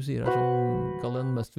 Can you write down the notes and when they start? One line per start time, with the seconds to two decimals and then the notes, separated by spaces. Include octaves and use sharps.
0.24 F#4 B4 C5